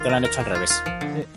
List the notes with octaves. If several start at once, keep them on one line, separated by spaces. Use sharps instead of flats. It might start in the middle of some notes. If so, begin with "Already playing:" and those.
Already playing: D#3 F4
A#4
A#4
A#3
F4
F4
F3
D3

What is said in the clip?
te lo han hecho al revés. Sí.